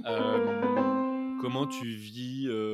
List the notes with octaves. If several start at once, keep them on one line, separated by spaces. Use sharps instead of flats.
A#4
B3 B4
A#3 A#4
A#3 A#4
B3 B4
C4 C5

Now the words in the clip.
Mmh. comment tu vis